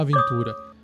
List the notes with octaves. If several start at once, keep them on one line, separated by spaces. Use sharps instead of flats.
C#5 D6 D#6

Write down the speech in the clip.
aventura.